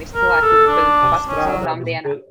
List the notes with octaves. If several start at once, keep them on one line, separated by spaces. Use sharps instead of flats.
A#4
A4
D4
C#4
F#3